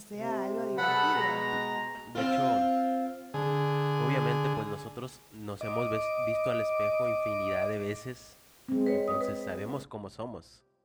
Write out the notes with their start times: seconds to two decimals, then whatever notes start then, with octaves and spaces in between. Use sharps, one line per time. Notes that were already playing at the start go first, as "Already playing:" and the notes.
0.14 C3
0.78 G3 G#4 A4 B4 F#5 B5
1.15 B2 G#3 A#5
2.15 C4 F4
3.34 D3 G#4
5.61 D#5 D6
8.68 G#3 C4
8.86 B4 C#5
9.08 D#6
9.21 B4